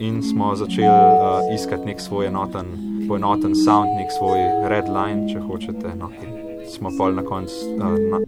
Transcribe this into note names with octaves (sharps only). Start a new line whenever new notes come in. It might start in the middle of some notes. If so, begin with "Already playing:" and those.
Already playing: G#4
C#4
A3
A3
C#4
F#3
F#5
A4
D#5
A4
B4
C#4
D#5
D#5
F#3
B3
E4
B3
E4
G#3
E4
G#4
F#3
D#4
G#4
G#4
F#5
F#5
A4
F#5
G#4
E4
E4
D#5
E4
G#3
G#3
E4
A3
A3
B4
E4
D#5
D#5
G#4
B4
E4
C#4
C#4
G#4
B4
E4
B4
A3
G#3
A4
G#3